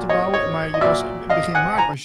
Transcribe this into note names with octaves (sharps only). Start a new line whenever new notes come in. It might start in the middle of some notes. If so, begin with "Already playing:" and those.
Already playing: A#2 F#3
C#5 D#5
C#5 D#5
D#5
A#2 F#3 D5 E5
D#5 F5
F#5 G#5
G#5 A#5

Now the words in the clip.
te bouwen. Maar je was in begin maart was